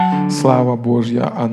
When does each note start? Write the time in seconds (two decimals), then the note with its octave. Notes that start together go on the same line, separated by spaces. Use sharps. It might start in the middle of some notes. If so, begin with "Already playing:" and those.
Already playing: F#3 F#5 A5
0.12 D3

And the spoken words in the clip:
слава Божья,